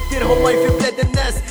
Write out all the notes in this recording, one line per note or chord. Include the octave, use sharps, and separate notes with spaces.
D3 E4 B4 C5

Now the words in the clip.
ديرهم ماي في بلاد الناس.